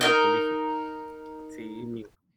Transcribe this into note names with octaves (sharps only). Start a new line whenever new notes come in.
D#4 A#4